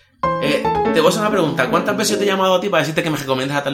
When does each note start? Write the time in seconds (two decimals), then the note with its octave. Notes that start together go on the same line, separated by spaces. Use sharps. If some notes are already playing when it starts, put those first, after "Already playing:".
0.23 E3 C5 C6
0.44 A3 C#4
0.64 E3 A4 A5
0.75 G#4 G#5
0.85 A3 A4
0.88 C#4
1.06 E3
1.26 A3 C#4
1.47 E3
1.68 A3 C#4
1.88 C3
2.09 F#3 C4 D#4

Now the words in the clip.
Eh, te voy a hacer una pregunta. ¿Cuántas veces yo te he llamado a ti para decirte que me recomiendas a tal